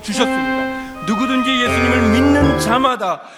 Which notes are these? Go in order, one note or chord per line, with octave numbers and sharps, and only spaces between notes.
C4 C5
D#5
F2 C3
D#2 D3 E4 G#6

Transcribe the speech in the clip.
주셨습니다. 누구든지 예수님을 믿는 자마다